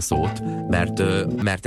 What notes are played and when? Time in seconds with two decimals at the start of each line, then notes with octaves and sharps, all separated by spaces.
0.11 A2 G5
0.41 E3 A3
0.69 A2
0.98 E3 A3
1.27 B2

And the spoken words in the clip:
szót, mert, mert